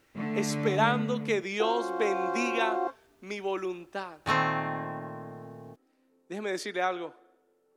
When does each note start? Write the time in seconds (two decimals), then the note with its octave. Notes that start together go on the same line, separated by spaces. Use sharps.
0.16 D3 A3
1.60 C#4 F4 F#4 C5
4.26 A#2 D#3 A3 C4